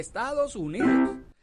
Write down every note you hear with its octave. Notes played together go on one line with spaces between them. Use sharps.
C4 E4 F#4 G4